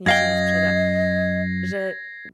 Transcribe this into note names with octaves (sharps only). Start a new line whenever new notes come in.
F#2 D#5 F5 G5 G#6 A#6 C7